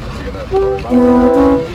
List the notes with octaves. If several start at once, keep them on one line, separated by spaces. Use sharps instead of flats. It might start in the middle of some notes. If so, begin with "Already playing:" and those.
G4
B3 C4 E4 B4
C#4